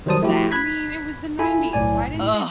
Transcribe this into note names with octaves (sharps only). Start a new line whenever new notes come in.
D#3 F#3 G3 C5 A5 D#6
F3 A3 E4 F#4 G4
B5 F#6 G#6 B6
E4 F4 A4 G#5 B5
B1 A2 D5 G#5
A2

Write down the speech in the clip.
that. I mean, it was the '90s. Why didn't Ugh.